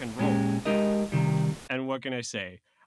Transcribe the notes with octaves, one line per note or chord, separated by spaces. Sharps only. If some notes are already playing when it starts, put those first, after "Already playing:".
A#2 G#3 C#4 G4
G#3 D#4 G4 A#4 D#5
C3 D#3 G3